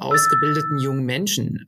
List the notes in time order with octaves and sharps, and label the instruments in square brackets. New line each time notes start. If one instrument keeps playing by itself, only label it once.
[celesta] E6 A6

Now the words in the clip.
ausgebildeten jungen Menschen.